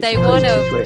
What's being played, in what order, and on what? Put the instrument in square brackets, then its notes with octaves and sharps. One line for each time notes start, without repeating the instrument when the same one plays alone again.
[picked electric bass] G#1 B2 F3 [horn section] C5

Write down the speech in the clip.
They want to